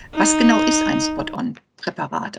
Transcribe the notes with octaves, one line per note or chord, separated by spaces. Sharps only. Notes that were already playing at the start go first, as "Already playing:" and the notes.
D#4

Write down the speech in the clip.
Was genau ist ein Spot-on-Präparat?